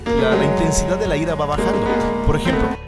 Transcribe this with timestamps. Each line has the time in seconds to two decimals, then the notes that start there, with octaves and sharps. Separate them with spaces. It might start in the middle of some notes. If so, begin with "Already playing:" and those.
0.06 A#3
0.19 A3
0.32 F#3 G#3
1.58 G#3 A#3
1.73 G#3 A#3
1.86 B3
1.89 G#3 A#3
2.45 C4
2.53 A3 B3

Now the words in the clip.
la- la intensidad de la ira va bajando. Por ejemplo,